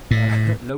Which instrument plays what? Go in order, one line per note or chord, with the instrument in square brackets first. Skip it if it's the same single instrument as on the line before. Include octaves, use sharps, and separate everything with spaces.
[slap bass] A2